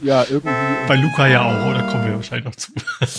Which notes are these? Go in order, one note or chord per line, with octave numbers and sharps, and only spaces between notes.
C4 A4 E5
G#5
G3 A#3 E4
F5